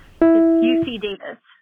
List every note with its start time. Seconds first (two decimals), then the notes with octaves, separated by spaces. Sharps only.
0.22 E4